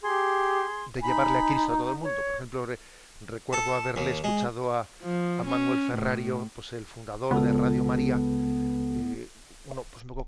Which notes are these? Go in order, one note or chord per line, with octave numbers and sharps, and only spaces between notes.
G4 G#4 C6
D#4 G#5 B5
C#5
A4
D#2
G#3
F3
C#4
A2
C#2 B3 A4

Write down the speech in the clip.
de llevarle a Cristo a todo el mundo. Por ejemplo, recuerdo haberle escuchado a, a, Manuel Ferrario, pues el fundador de Radio María, eh, pues,